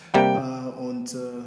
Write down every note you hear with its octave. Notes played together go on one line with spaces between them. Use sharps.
C3 G3 A#3 G5